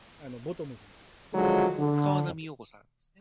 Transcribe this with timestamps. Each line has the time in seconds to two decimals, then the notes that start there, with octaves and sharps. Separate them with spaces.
1.34 D3 D#3 F3 F#3 G#3
1.79 D3